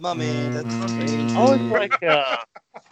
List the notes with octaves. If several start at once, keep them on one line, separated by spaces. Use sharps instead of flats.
B2
A#2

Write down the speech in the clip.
mummy. That's The mummy. crazy. I was like, uh,